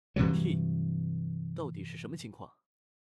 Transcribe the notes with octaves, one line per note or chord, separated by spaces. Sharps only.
G2 C3 E3 F#3